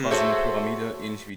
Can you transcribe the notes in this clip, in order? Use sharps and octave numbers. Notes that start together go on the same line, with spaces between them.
F#4 G#4 A4 C5 C#5 E5